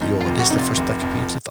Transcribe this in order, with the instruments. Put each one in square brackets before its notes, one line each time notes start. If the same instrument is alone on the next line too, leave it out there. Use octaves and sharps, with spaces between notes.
[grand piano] F2 [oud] D#4
[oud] F4
[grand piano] F1
[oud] F#4
[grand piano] C3 [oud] D#4
[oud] F4
[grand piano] F1
F2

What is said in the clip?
jag läste första kapitlet,